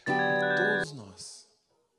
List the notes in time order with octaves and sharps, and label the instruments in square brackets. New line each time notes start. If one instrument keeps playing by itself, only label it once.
[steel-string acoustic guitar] D3 F#3 B3 D4 G4 [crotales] A6
[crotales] G#6
G#6
F#6
G6
F#6